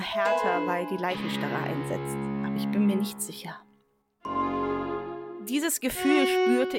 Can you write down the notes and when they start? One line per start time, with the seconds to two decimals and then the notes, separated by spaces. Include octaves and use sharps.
0.12 E5
0.25 B4 C5 G#5
0.40 A4
0.53 D4
1.11 C#3 G#3
4.25 F#1 F4 G#4 C6
5.97 F#4